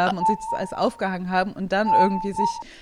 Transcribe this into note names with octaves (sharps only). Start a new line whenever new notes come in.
A5
A#5
A5
A5
A#5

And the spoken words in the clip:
haben und sich das alles aufgehangen haben und dann irgendwie sich